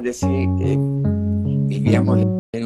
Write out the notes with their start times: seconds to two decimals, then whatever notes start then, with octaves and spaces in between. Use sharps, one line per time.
0.22 F#2 C#4
0.64 C#3
1.05 F#2 G#3
1.45 C#3
1.86 G#2 G#3
1.94 F#3
2.07 F#3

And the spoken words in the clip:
decir, eh, vivíamos en